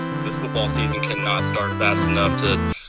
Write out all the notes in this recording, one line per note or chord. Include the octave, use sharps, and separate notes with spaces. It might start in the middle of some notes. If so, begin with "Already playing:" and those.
Already playing: E3 C4
D3
D3
D2
D3 A4
C5
D3
B4
D3 C5
G2 B4
G2
E4
E3
C4
E2 D4
C4
C3
D4
E2
A3